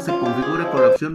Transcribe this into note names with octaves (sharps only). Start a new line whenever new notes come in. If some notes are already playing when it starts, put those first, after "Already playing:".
Already playing: G3 C#4 E4
F4
G4
G#4
C#3 F3 G#3 E4
C5